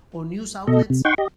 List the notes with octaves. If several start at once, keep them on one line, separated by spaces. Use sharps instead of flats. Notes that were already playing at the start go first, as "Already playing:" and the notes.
B2 A4 D#5
C3
D#4 F#5 G5 C6 C#6
G4 D#5